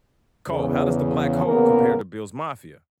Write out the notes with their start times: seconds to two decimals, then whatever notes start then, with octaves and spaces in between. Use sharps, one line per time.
0.49 E2 C#3
1.46 E2 C#3 A#3 B3 A#4